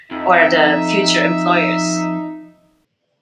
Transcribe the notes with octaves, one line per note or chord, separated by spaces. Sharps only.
F2 D#4 E5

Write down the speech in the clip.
or the future employers?